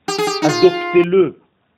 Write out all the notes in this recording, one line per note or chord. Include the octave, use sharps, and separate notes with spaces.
G4
G#4
G4
D#4
F4